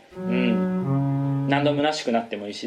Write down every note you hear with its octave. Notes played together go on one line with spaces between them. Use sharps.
F#3
C#3